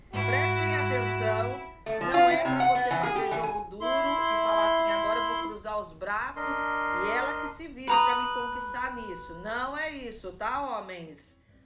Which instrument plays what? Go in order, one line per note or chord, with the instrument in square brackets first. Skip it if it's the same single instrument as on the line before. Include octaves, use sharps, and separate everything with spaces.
[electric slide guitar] G#2 [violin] E4 [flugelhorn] F#4
[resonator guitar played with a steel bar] A3
F3
F4
E4
C3
F#5
B3
E3
G#4
G4
E3
G#5
[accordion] E4 C6
[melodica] D4 A#4 D#5 C6
[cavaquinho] B4 A#5 D#6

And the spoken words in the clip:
prestem atenção. Não é para você fazer jogo duro e falar assim, agora eu vou cruzar os braços e ela que se vire para me conquistar nisso. Não é isso, tá, homens?